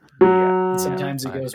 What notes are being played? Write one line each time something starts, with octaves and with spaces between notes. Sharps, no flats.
F#3